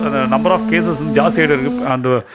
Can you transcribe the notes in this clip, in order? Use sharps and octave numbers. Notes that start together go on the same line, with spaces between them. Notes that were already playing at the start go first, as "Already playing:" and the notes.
Already playing: A3
A3
B3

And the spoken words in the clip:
அந்த நம்பர் ஆஃப் கேசஸ் வந்து ஜாஸ்தியாக இருக்குது and